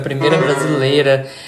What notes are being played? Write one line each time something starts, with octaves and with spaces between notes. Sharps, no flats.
E3
F#3
C3
C#3
C3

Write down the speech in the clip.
primeira brasileira,